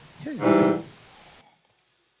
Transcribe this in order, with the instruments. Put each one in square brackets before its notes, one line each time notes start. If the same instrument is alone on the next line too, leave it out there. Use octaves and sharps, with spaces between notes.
[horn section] G#2 E3 G3